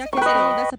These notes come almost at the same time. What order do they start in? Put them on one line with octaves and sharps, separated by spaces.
C#6 G5 B4 D#5